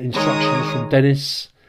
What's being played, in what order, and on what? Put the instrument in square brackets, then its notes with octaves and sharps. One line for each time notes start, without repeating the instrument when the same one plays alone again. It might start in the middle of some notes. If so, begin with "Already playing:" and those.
[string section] D#3 G#3 C#5 A#5 D#6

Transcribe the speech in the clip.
instructions from Dennis